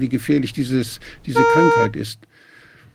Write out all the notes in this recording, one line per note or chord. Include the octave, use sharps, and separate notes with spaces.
A#4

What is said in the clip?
wie gefährlich dieses, diese Krankheit ist.